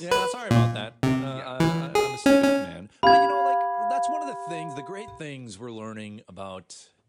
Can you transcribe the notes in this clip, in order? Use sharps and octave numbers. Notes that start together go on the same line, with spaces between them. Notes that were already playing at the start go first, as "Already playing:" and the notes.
B4
A#2
C3
E3
G#4
C#4
C#4
G4 F5 B5 G#6